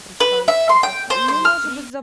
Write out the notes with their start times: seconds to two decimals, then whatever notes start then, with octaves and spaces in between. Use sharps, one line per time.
0.20 B4
0.48 E5
0.69 C6
0.83 G5
1.10 C5
1.28 C5
1.45 F6